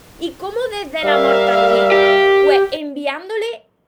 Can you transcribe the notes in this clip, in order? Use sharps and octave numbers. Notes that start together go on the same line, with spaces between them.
G3 A#4 E5 F5
G4